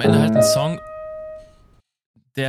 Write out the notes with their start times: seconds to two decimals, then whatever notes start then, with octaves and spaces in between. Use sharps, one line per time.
0.04 A2
0.35 D#5